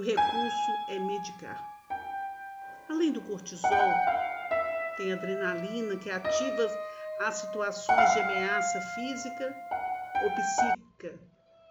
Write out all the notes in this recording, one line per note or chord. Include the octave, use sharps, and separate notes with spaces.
G#5
G5
F#5
G5
F#5
F5
E5
D#5
F#5
F5
F#5
G5
F#5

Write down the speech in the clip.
recurso é medicar. Além do cortisol, tem adrenalina que ativa as situações de ameaça física ou psíquica